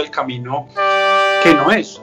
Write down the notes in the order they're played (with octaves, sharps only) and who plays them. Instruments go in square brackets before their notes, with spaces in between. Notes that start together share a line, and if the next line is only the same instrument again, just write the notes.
[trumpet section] G4 D5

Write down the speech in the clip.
el camino que no es.